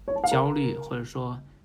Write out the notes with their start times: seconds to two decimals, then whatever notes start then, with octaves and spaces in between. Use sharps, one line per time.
0.08 C#5
0.16 A5
0.24 F5
0.32 A#4